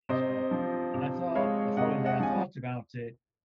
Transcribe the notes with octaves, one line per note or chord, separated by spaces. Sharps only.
C3 C5 D#5
F3
C3
G#3 C#5 F5
C3 D#5 F#5
D#5 F#5
F3 G#5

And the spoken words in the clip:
So I thought the following day I thought about it